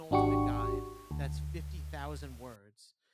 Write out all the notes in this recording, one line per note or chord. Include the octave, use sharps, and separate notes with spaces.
G#1 D4 F#4 G4 C#6
D2